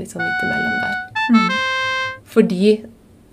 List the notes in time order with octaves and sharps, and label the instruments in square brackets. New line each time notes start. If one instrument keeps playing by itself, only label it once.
[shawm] F#5
A5
A4
C5